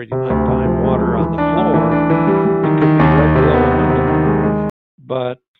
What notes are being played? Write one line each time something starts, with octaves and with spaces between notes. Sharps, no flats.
C3
D2
C3
F3
G#3
F3
E3
D4
A3
E3
D4
E3
G3
G3
D#3
D#3
D#2
D#2
C3
B3
D#3
C3
D#3
G#3
G#3